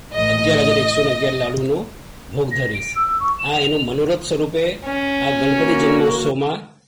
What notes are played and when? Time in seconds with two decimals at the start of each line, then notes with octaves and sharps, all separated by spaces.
0.14 A1 D#5
2.51 A#6
2.74 D7
2.96 E6
3.20 C#6
3.39 E7
3.53 F7
4.85 C#4
5.56 A#3 F#4